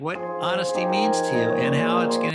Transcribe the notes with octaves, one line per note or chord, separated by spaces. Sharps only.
F3 G#4
F3
G#4
D#4 G4
A#4
F3 G#5
G#5
A#2 D#5
C#5
A#2 C5
G#4
A#3
C5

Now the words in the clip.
what honesty means to you and how it's going